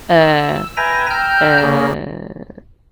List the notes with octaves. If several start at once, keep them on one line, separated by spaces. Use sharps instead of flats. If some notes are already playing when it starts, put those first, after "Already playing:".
E6
B4 E5 G5 G#5 A#5 A#6
G5 A#5 E6 F6 G6
C#3 A#3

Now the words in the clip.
Euh, euh,